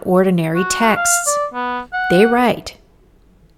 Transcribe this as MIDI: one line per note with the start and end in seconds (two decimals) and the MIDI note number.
0.55 0.93 66
0.96 1.20 77
1.27 1.46 74
1.54 1.80 59
1.93 2.34 78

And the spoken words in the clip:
ordinary texts. They write